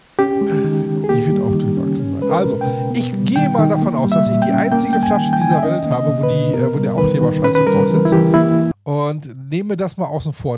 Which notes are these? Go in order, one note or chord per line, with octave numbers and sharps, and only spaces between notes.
C#4 G4
G#3
D#3
D#3
G#4
A#3 G4
G3
D#3
C#4
C#4
G#3 B4
A#4
B2
G5
B2
B3
G3
D#3 G5
D#3
A#3
G3
E5
A#2
G5
C#4
A#3 G5
G3 G5
G#5
D#3
G5
D#3 G#5
G5
E5
C#4 D#5
A#3
D#5
B2
B4
B2
B3 A#4
G3
D#3 B4
D#3
C#4 B4
B4
G3 A#4
E3
E4
E3 G4
A#3 E4